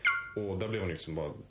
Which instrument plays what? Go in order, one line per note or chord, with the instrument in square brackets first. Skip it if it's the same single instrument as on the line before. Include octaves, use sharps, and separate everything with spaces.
[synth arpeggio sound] C#6 F6 F#6 C7